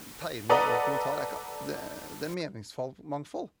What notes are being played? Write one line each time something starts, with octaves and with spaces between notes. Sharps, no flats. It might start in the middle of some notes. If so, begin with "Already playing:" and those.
A4 B4 D5 D#5 F#5 A#5